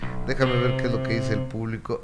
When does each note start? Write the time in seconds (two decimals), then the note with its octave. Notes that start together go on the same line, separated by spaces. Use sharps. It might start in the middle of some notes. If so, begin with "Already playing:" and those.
0.02 B1
0.42 C3 C4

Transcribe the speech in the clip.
Déjame ver qué es lo que dice el público.